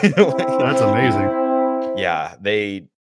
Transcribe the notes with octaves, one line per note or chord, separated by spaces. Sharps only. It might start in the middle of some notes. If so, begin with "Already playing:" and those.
C4 E4